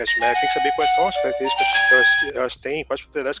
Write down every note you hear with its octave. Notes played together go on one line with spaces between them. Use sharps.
A#6
G#5
F#5
F#5
D5
A#5
G5
G#6